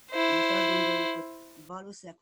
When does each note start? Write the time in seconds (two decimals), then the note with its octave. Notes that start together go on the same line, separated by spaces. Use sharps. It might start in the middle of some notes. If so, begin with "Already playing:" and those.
0.11 E4 C5